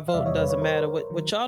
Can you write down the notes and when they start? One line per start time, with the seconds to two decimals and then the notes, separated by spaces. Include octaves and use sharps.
0.08 F5
0.14 E2 C3 E3 G3 D5 E5
0.26 C#5 D#5
0.38 B4 C#5
0.50 B4 C#5
0.62 A#4 C5
1.10 D#3 F#3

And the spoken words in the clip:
voting doesn't matter. What what y'all